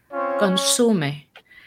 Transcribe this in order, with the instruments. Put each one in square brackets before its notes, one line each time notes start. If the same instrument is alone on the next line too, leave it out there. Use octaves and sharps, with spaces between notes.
[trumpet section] C4 C#4 F4 C#5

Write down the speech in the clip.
consume.